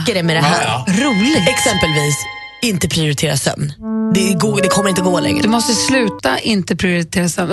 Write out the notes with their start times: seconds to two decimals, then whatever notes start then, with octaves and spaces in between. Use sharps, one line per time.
0.23 A3
0.93 G#5 C6 A#6
3.77 A3
4.41 C#3
4.58 C#5
4.90 D4
5.42 D4
5.74 B4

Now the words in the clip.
räcker det med det här. Ja, Roligt. Exempelvis, inte prioritera sömn. Det, går, det kommer inte gå längre. Du måste sluta inte prioritera sömn.